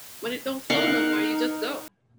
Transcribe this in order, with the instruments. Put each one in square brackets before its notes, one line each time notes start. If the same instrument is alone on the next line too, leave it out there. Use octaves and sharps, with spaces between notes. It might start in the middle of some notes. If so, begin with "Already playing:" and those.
[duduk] D#4 [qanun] A#4 F5 F#5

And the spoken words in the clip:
when it don't flow no more, you just go.